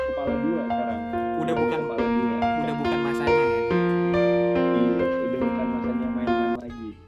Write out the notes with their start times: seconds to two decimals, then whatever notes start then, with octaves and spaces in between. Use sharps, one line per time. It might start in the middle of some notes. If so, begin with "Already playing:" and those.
Already playing: C5
0.27 A#3
0.70 F5
1.13 F4
1.57 A#4
1.98 A#3
2.42 F5
2.85 F4
3.27 A#4
3.70 F3
4.14 D5
4.55 C4
4.99 C5
5.41 A#3
5.84 A#3
6.27 F4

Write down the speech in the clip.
kepala dua sekarang. Udah mau bukan- kepala dua. Udah bukan masanya ya. Iya, udah bukan masanya main-main lagi.